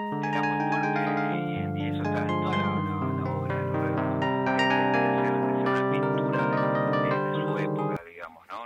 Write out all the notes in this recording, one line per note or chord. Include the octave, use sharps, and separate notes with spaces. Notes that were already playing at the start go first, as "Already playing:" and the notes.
Already playing: G#3 A#5
D3
G#5
D3 A#5
G#5
D#4 G5
G#5
G#3 G5
F5
D3 D#5
F5
F3
G2
D4
G#3 G#5
F3 C6
G2 C6
D#3
C3
C4
G3
D#3
C3
G3 A#5
C3 G5
A#5
D4 G#5
A#3 G#5
G3
C3
G3 D5
D3
A#4
D#4
C5
A#3 A#4
D#5
D5
G3
D#5
D3
D5
G3 C5
D#3
G#4
D#3
G#4